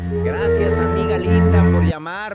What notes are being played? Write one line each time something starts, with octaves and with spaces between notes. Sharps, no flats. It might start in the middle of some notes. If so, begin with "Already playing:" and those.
Already playing: F2
G#4
A4
E2 A#4
G#4
A#4
A4
F2 A4
F2